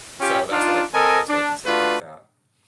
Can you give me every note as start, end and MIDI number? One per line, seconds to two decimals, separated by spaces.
0.20 0.38 61
0.20 0.38 65
0.20 0.38 67
0.20 0.38 79
0.50 0.82 62
0.50 0.82 63
0.50 0.82 65
0.92 1.19 60
0.92 1.19 69
0.92 1.19 70
0.92 1.19 75
0.92 1.19 80
1.27 1.51 62
1.65 1.96 57
1.65 1.96 62
1.65 1.96 65
1.65 1.96 66
1.65 1.96 71